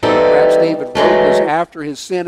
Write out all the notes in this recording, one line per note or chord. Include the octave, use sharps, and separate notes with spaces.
E3 G3 B3 C4 D#4 A4
E3 F#3 G#3 A3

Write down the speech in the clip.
And perhaps David wrote this after his sin.